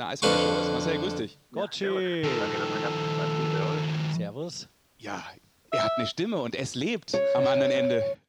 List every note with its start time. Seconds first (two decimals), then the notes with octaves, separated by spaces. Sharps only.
0.22 F2 D3 B4 F5 C#6
2.24 D#3 F3 A4
5.72 E5
7.14 C#5